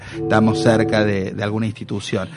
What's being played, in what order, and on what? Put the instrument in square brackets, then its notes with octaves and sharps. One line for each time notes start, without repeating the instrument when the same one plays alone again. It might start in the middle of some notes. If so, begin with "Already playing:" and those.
[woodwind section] E2 A2 D3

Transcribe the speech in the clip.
estamos cerca de, de alguna institución.